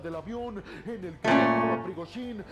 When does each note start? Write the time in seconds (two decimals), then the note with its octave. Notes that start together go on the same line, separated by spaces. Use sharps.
1.24 A3
1.28 A#2
1.31 C#4